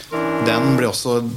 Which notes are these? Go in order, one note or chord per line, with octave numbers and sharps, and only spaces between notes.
E3 C#4 D4 A#4 C6